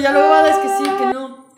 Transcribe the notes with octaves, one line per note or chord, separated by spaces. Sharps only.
G4
G4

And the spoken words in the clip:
ya luego va es que sí, que no.